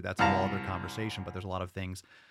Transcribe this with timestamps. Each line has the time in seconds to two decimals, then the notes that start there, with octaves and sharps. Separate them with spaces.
0.19 C2 F#2 F5 A5 A#5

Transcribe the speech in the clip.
That's a whole other conversation, but there's a lot of things